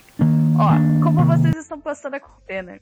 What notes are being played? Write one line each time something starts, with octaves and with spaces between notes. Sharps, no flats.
D#3 A#3 D4
D#3 A#3 D4
C3 D#3 A#3